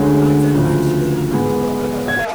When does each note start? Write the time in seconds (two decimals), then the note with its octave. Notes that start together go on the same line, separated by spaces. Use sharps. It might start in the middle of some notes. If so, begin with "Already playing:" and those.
Already playing: D2 D3 G#3 C#4
0.54 D2 C#3 F3
1.31 G#2 G#3 B3
2.08 G#6